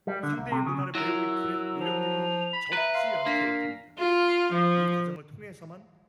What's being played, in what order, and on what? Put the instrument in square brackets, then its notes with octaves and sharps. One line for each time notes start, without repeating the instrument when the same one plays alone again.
[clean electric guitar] G3
D3
C2
C3
C#3
[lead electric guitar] F#3 A#4 [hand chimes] E4 [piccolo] E6
[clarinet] F3 [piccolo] F7
[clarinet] B5
[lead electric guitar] B4 [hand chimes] E5 A#5
[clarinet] F5 [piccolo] C6
[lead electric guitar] A#3 [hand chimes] D4 B6 C7
[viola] F4
F3